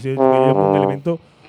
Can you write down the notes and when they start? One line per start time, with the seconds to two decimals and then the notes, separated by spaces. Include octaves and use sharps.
0.18 C3
0.54 G2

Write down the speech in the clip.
yo llamo un elemento